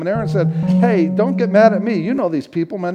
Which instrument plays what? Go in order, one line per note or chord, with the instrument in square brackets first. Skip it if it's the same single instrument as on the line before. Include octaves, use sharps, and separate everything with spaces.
[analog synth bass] D#3
E3
F#3
G#3